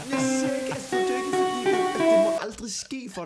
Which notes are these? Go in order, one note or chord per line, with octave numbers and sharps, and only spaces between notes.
C4
F#4
F#4
G4
F#4
E4